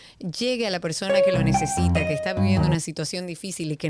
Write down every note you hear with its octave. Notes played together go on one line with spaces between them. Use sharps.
C#5
C2
G5
F2
D#5
G2
D#2